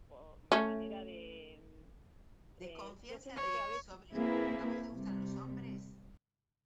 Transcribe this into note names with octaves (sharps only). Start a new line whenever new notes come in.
A3 C#4
C#5
A#3 C4 E4 G#4 B4
C3 G3